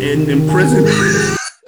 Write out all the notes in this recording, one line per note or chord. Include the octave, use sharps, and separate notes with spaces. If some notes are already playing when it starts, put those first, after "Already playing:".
Already playing: G2 C3
D#3
D#3
G#5
C3 G#5
A#4
G#2 G#4
G4
F3
G#4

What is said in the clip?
in, in prison.